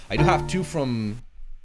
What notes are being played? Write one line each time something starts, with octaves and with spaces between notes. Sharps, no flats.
A#1 D3 F4 A#5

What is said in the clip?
I do have two from